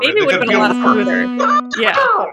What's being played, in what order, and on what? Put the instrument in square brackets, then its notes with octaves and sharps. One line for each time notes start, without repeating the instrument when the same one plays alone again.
[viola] B3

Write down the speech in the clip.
Maybe it would have been a lot smoother. Yeah.